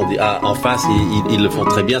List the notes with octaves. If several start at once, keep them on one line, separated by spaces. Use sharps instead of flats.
C#3 G#5 B5
B5 D#6
C#3 B5 D#6
A5 C#6
C#6
E3 G#5 B5
G#3
C#6
G#3 B5 D#6